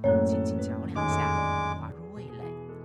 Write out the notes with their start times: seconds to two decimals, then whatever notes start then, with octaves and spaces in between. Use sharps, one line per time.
0.04 F#2 A2 F#3 A#3 C#5 F#6
0.96 F2 D#3 G#3 D#4 D6